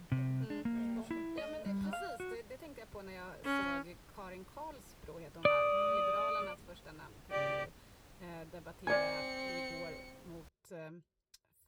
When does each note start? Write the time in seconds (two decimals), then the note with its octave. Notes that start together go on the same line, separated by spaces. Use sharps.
0.12 C3
0.50 D4
0.65 A#3
1.11 E4
1.38 D#5
1.66 G3
1.93 F5
2.20 F#4
3.45 C#4
5.45 D5 D#6
7.31 C#3 G4 D5
8.87 C4 D5 G#5 C#7